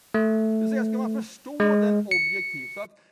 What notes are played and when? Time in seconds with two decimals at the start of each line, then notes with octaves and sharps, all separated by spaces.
0.14 A3
1.60 G#3
2.11 C#7